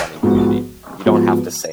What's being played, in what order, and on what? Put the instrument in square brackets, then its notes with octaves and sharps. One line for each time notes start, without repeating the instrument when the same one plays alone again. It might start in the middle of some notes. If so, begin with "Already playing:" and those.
[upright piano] G#2 F3 B3 F#4
G#2 F3 B3 F#4